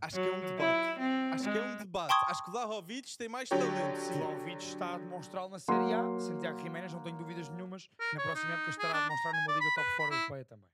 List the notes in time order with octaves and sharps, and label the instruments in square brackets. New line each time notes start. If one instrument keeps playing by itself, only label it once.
[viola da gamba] F#3
E4
C4
G#3
[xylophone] G5 A5 C6 C#6 D#6 G#6
[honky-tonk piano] D3 F#3 G4 C#5
[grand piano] F#3 A#3 F#5 C6
[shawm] A#4
C#5
D#4
G#4
D4
A#5
G#5
D5
B5
B4
B5
E4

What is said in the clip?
Acho que é um debate. Acho que é um debate. Acho que Vlahovic tem mais talento, sim. Vlahovic está a demonstrá-lo na Série A. Santiago Jiménez, não tenho dúvidas nenhumas, na próxima época estará a demonstrar numa Liga Top 4 Europeia também.